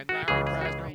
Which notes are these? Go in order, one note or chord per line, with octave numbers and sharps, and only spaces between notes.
F#4
C#2 C#3 E3 G#4
G#4
F#4
G#4